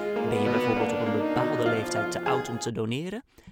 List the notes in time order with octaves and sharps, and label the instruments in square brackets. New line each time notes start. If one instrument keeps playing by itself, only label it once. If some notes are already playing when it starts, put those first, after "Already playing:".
Already playing: [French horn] G#3 [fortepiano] F4
[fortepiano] A#3
[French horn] B3
[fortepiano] B2
[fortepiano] A#3 [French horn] D4
[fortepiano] A#3
[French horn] D#4
[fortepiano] B2
[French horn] F3 [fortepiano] F4
[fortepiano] F4
G#4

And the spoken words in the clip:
Ben je bijvoorbeeld op een bepaalde leeftijd te oud om te doneren?